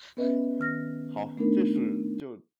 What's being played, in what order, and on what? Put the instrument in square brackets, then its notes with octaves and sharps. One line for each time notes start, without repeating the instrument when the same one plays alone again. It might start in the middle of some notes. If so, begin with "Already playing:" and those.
[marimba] B3 C#4 B4 D#5 E5
D#3 F6 A#6
A3 B3 D4 D#4 A#4